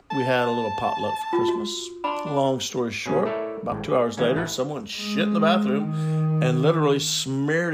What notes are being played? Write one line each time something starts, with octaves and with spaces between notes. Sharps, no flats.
A5
F4
F#4
D4 B5 C6
D4
B2 C#4 G#4
A3 E4 A4 A#4 C#5 D5
G#1 A2
G#4
D#3 E3 G#3 A#3 C4 C#4
A1 E4 A4 B4 F#5
G#3
D#3